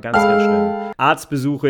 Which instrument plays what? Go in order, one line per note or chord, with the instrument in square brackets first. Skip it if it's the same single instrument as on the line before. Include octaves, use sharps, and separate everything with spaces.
[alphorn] G#3 [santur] A4 G5 B5 [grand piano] F5 F6